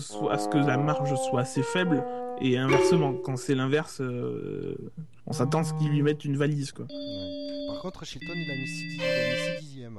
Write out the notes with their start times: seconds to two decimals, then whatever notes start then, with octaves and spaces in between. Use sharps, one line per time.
0.12 G#2
0.83 C4
1.56 A#4
1.86 B3
2.68 E4 F#4 G4 C#5 A5
5.27 D#3
6.89 C#4 D5
8.22 E3 D4
8.97 C5 D5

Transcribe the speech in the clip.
soit à ce que la marge soit assez faible, et inversement, quand c'est l'inverse, euh, on s'attend à ce qu'il lui mette une valise, quoi. Ouais. Par contre, Shilton, il a mis 6, il a mis 6 dixièmes